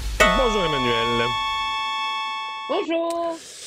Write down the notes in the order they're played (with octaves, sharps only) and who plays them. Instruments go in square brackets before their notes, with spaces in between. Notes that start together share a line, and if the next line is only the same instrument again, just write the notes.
[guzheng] D#5 E5 F#5 [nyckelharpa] A5 C#6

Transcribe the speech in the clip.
Bonjour Emmanuel. Bonjour.